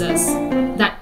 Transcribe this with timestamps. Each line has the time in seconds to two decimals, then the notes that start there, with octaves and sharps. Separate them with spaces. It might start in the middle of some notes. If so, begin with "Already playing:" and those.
Already playing: A#2 F3 A#3
0.10 E4
0.28 D4
0.52 C4